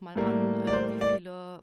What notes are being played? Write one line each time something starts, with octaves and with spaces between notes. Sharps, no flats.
A2 G3 A#3
D5
C5
D5